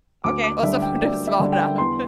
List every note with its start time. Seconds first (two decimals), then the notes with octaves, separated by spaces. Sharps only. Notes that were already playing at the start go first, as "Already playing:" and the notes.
0.24 D2 D6
0.44 D6
0.63 D3 G3 D4 E5
0.82 G5
1.02 D2 D5
1.27 E5
1.40 D3 G3 D4
1.52 G5
1.78 E2 C6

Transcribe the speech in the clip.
Okej. Och så får du svara.